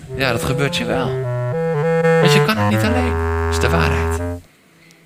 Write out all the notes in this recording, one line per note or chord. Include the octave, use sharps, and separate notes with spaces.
C3
E3
E3
F3
E3
C3
B2
E3
D3
E3
E3
D3
G#2
A2
F2
E2
F2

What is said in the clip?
Ja, dat gebeurt je wel. Want je kan het niet alleen. Dat is de waarheid.